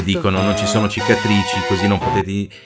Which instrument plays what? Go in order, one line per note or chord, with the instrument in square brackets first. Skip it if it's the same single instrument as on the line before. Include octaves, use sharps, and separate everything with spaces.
[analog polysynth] G#2 D#6 [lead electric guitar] E5 F#5
[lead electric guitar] G#2 [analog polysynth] B4 F#5 A#5
[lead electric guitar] F4
G5
[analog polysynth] D#2 B2 [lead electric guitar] A5